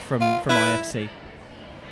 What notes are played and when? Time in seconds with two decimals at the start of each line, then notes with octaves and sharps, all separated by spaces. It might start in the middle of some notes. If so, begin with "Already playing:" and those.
0.21 F4
0.49 E4 B4